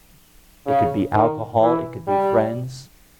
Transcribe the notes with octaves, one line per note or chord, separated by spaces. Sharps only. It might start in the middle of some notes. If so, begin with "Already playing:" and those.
C#3
D#3
E3
G3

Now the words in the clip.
It could be alcohol, it could be friends,